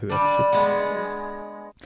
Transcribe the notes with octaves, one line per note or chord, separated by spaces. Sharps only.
G3 D4
G#3 B3